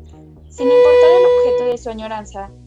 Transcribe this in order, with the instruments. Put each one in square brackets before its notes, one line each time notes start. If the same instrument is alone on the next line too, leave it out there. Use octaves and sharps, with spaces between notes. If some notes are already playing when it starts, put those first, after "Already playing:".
[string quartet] B4